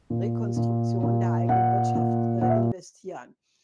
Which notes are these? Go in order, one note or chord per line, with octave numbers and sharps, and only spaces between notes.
A#2
A#2
A#2
A#2 F#5
A#2
A#2 F#5
E5